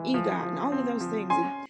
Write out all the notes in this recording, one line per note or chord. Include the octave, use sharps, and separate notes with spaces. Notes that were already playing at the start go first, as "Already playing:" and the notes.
Already playing: E3 G#3
F3
F3
C4
F3
C#4 G#5 C6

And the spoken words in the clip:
EGOT and all of those things. And